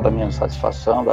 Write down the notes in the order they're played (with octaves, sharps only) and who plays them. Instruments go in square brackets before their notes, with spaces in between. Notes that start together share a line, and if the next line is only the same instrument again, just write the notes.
[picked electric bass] C#2 B2